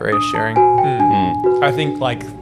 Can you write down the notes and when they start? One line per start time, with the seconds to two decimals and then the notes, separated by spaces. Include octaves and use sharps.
0.12 D4 D#6
0.35 A5
0.56 F#4 B4 G#5
0.78 G5
0.99 D4 G#5
1.44 F#4 B4
1.87 D4